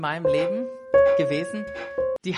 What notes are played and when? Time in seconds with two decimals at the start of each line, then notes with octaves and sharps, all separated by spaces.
0.25 C5
0.94 C#5
1.98 C5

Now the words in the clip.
meinem Leben gewesen, die